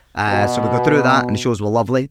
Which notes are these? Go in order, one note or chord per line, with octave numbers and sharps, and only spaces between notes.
B2